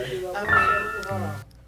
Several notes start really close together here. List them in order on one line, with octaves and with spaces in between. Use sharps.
A#6 A6 F6 E6 E7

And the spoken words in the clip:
le damos Amén. saludos a